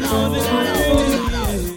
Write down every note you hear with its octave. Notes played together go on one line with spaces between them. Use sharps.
D3 A3
A#3
F#2 B3
D3
A#3 C#4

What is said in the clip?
more than real.